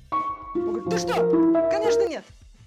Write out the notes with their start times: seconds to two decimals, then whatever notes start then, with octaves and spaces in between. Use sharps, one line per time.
0.12 C#6
0.55 F4
0.86 F3
1.16 A#4
1.33 E4
1.54 E5
1.84 A#4